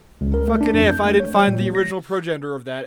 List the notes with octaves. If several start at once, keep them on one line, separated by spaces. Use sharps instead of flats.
C#2
A#4
A3
D4
F2
G6
A3
C#5
G3
A#2
A#3
A#6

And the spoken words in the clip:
fucking A, if I didn't find the original progenitor of that.